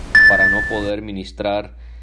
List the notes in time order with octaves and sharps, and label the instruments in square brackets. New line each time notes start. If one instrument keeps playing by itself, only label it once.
[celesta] A6